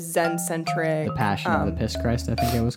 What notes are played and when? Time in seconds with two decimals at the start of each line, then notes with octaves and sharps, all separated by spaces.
0.24 F3 G5
0.67 D#3 F5
1.10 D#3
1.53 D#2
1.95 D#2
2.38 D#2 F5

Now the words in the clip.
Zen centric. The Passion of um, the Piss Christ, I think it was